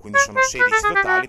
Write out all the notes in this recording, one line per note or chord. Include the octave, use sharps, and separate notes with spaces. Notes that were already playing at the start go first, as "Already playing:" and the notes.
C#5
C5
B4
A4
G#4
G4
F#4